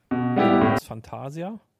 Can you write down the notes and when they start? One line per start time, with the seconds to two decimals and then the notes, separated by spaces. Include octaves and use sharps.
0.11 B2
0.36 G3 B3 E4 G4
0.61 A2